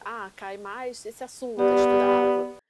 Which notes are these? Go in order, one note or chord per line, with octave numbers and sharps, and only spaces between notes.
B3 G4 D5